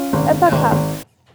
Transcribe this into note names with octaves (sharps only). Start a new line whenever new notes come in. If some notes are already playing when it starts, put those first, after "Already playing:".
Already playing: C#4 F4
G#1
G#1
G#1
G#1